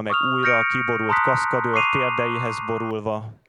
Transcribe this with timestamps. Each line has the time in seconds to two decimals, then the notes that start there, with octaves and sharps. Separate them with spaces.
0.10 C#6 D#6 F6 F7
0.43 F6 G6 A#6 C#7 D7
1.09 A5 A#5 C6 D#6 F#6 B6
1.74 C#6 D6 C7 D#7 F7